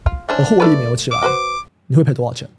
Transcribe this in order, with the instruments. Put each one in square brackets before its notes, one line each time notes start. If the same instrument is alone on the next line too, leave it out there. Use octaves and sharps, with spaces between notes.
[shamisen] F4
[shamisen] E3 C#4 C5 [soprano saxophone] D4
[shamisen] A3 A4 B4 [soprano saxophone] D5
[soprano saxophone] D6
[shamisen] F#4 B4 C5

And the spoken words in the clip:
的获利没有起来，你会赔多少钱？